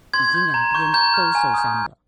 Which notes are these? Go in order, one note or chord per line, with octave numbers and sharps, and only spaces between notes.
C6 G#6
G6
A#5
C#6 G6
A#5 G6
F6
G#5
D#6 G6